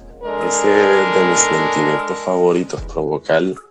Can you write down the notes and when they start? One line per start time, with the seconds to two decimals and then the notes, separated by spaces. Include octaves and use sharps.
0.23 G#3 D4 A4 A#4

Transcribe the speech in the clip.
Ese es de mis sentimientos favoritos, provocar